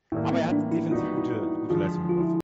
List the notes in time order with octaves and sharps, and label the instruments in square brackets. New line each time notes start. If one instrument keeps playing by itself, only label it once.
[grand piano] A2 E3 G3 A#3 [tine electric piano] E4
[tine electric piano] C4
D4
E4
[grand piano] G3 B3 D#4 F#4 B4 [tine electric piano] F4
[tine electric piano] E4
E4
[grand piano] D3 F3 G#3 [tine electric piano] F4
[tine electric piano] F4
E4